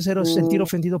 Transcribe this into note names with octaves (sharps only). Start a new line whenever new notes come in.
E3